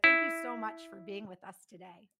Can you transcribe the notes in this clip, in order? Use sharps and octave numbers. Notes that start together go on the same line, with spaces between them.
E4